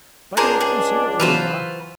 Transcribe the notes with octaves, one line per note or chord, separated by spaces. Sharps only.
C#2 D4 G#4 A#4 C5
G#4
E3 F#3 F4 B4 C5